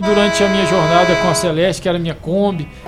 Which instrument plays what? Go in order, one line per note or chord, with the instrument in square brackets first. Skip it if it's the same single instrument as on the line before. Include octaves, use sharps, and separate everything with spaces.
[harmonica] G#3 E4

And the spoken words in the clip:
durante a minha jornada com a Celeste, que era a minha Kombi,